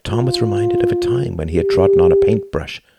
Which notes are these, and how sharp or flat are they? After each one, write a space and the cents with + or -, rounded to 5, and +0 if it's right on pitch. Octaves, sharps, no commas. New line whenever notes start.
F4 +10
G4 +10